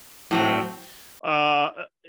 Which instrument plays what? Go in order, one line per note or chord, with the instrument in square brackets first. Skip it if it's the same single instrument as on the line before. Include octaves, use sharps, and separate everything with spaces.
[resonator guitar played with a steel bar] A2 F#3 C4